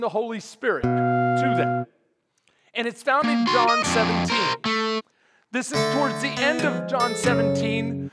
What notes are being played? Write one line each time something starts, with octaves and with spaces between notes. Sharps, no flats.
B2 F5
A#3
F#4 C6
D#5
F2 D4
A#4 C5
A3
D3 A3 A4
B3
F3 G#3
A4
F#2 C#3